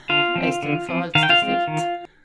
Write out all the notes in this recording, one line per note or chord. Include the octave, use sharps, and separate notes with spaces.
D3 F4 F5
F3 C4
D3
F3 C4
D#3 F5
G5
F4 F5
G#3 C4
D#3